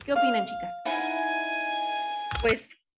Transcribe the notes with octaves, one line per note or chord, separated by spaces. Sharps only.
F5
D#4 E4 F#5 G#5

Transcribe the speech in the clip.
¿Qué opinan, chicas? Pues